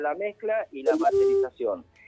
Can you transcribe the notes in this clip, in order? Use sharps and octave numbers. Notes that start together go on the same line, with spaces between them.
A#4
D#4
E4
F5
G4